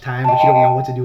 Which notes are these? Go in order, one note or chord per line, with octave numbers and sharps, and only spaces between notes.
D#5 G5 A5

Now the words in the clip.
time, but you don't know what to do